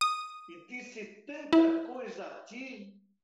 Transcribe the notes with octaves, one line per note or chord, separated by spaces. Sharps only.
D#6
E4